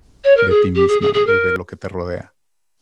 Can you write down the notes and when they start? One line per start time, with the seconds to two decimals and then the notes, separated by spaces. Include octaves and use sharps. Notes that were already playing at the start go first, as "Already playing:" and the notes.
0.24 C#5
0.37 A#4
0.50 G#4
0.75 G4
0.88 G#4
1.01 G#4
1.14 G#4
1.26 A#4